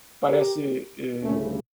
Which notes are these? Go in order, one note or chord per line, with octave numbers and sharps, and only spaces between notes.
G4 A#4
D2 C#3 G3 A3 C#4